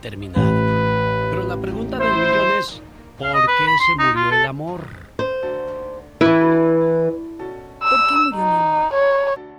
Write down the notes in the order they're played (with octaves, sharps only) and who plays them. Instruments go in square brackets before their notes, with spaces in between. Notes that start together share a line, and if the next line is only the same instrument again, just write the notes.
[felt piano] A1 [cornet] B4
[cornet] E4 [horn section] C5
[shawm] F5
D#5
B4
B5
C6
D#4
F4
A4
[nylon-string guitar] C5
[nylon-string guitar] E3 B4 [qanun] E4
[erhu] E6
D#4
C#5